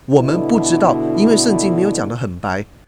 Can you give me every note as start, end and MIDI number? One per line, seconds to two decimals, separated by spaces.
0.17 2.10 47
0.17 2.10 50
0.17 2.10 64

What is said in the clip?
我们不知道，因为圣经没有讲得很白，